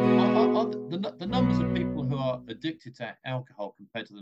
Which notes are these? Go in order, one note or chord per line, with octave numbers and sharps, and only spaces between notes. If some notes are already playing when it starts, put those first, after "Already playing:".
Already playing: B2 G#3 B3 F#4
B1 B2 F#3 B3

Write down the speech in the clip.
are, are, the, the numbers of people who are addicted to alcohol compared to the